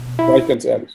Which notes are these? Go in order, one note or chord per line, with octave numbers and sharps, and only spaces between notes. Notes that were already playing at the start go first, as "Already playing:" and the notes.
Already playing: B2
E4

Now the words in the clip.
Sage ich ganz ehrlich.